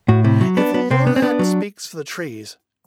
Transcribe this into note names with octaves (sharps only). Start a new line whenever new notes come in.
A2 F#4
C3 E4
F#3
B3 D4
B3
C3 C4
B3
C4
B3 D4
F#3